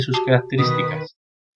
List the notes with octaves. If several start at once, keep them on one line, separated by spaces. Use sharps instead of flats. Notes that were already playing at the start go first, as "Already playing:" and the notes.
F#4 G4 A5 C7
B2 D#3 B4 D#6